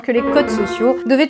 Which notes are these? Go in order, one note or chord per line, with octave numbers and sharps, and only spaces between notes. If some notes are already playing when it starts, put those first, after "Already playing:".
C#4
A#3
F4
A3
F4